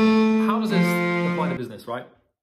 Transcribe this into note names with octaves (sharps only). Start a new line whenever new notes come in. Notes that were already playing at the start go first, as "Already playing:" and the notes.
Already playing: A3
F3